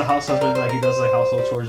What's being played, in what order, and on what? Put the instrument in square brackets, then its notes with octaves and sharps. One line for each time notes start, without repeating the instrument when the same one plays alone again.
[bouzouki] F#4
C3 G3 G4
A#4
C5
A#4
C5
G3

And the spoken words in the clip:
a house husband. Like he does like household chores